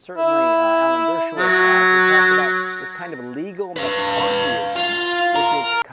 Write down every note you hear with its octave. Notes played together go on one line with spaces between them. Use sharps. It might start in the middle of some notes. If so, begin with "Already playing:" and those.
E4
F#3
B4 F5
F4
A#4